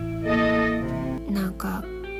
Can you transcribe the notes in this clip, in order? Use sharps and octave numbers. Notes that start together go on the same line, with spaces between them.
A#3 A4 D#5
C3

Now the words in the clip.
なんか